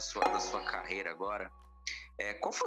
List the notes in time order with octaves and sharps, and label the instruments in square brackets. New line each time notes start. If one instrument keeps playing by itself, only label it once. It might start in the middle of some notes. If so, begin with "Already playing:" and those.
[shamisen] F#3 G#5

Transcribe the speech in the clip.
sua, da sua carreira agora. É, qual foi